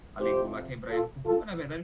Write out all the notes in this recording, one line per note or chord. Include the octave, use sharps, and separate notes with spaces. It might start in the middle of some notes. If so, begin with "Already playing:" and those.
F2 C3 F3 G4 C5
F4 A4
F4 A4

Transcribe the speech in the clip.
alegou lá que a Embraer não cumpriu, mas na verdade